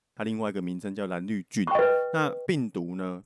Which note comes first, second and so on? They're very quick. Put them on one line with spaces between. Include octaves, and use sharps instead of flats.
C#6 G5 D#5 B4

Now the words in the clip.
它另外一个名称叫蓝绿菌。那病毒呢？